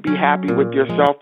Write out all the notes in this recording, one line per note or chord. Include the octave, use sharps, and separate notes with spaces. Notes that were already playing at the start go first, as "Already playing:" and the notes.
F#3 C#4
A#2
F3 G#3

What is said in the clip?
be happy with yourself,